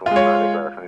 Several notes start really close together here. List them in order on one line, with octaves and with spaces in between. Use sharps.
F4 G#3 C#5